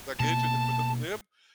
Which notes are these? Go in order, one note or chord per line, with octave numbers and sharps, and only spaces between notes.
B2 A#3 A5